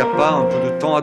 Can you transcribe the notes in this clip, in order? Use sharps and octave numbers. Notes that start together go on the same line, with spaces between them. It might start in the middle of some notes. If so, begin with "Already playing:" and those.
Already playing: A#3
F3
C4